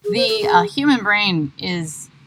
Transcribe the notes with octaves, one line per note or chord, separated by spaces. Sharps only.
G#4
C5
A4
G#4